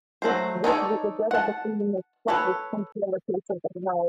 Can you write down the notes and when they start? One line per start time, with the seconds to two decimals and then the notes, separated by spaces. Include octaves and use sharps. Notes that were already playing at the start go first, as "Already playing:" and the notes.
0.22 F#3 A3 C5
0.64 D#4 A4 C#5 D5
1.31 F#5 A5
2.28 A4 B4 C#5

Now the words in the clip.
with, with, with the death of the feeling of stuff, with some conversations of